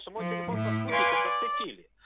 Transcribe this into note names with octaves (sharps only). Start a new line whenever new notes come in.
F3
A2 A3
B4 D5 F5 G#5 C6 C#6
D5